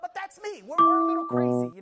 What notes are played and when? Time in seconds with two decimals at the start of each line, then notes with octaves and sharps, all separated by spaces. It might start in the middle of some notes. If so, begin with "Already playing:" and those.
0.78 E4 D6
1.31 B2